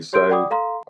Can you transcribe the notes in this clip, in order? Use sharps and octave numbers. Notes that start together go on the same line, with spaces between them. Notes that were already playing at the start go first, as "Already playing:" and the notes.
G4 C#5 C6 G6 D7
D5 F#5 G5 B5 D6 D#6
A4 F5 A#5 C6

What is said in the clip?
So